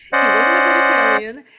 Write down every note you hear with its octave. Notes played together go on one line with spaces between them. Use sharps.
C#4 C5 D5 D#5 F#5